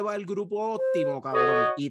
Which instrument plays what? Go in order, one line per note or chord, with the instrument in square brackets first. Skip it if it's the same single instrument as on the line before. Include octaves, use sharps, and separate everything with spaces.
[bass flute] C5
[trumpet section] F#4 C#5 D#5 [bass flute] A4